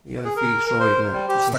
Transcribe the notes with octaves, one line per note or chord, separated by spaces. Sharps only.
G#4
A#4
A#4
C5
G3
G4